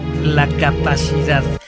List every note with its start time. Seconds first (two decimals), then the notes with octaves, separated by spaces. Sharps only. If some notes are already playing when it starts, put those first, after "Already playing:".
Already playing: D#2 C#3 E3 G#4
0.38 A#4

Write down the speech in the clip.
la capacidad